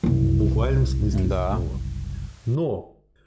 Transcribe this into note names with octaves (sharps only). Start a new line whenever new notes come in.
F#1 C2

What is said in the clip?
В буквальном смысле да. слова. Но